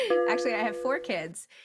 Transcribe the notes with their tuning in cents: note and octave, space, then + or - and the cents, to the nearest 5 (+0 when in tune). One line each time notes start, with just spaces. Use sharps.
F4 +0 B4 +0